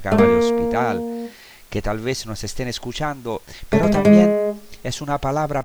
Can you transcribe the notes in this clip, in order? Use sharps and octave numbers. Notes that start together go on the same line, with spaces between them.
A3
A#3
A3
G#3
G3
G#3